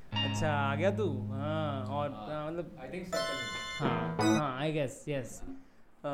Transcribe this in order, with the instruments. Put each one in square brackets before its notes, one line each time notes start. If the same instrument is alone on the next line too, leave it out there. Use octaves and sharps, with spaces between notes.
[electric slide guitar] G#2 A#5
[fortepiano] E5 [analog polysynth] C6 F#6 A6
[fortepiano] E2 A#3
[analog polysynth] A2 D#6 B6 [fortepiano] B4 F#5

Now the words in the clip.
अच्छा आ गया तू? हाँ और हाँ, मतलब आई थिंक सर्कल में हाँ हाँ आई गेस यस